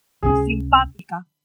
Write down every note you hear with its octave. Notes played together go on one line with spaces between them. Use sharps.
C#2 C3 G3 C#4 G#4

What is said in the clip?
simpática,